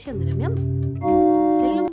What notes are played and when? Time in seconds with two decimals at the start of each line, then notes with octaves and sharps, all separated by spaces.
0.11 F#2 C3
1.03 G3 D#4 F#4 F5